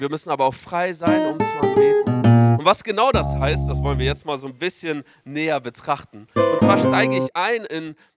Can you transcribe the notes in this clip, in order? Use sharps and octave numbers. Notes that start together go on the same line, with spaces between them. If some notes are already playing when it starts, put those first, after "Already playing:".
D#4
A4
G4
G#4
B2
A#2
C#2
E4 B4 C5 D5
A2 C3 F3 A#3 B3 D#4
C3 C5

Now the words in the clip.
Wir müssen aber auch frei sein, um zu anbeten. Und was genau das heißt, das wollen wir jetzt mal so ein bisschen näher betrachten. Und zwar steige ich ein in